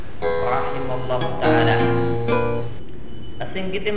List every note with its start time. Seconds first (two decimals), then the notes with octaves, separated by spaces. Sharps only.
0.22 E2
1.21 C2 E3 G#5
1.43 E2 A#2 D#3 D#4
1.79 E3 F3 C4
2.28 A#3 D4 B4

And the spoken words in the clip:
rahimallahu taala. Asingkiti